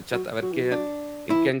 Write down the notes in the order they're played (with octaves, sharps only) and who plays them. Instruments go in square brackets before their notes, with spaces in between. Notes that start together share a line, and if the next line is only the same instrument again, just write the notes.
[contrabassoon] F#3
F#3
E3
F#3
[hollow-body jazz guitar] D4
[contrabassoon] E3 [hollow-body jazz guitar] E4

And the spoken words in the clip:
el chat, a ver qué, en qué han